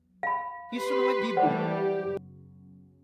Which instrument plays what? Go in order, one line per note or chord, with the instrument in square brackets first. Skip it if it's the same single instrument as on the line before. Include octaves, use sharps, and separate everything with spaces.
[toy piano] F5 B5
[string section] G4 B4 C6
[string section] E3 G3 A3 [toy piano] C5 F#5
[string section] G4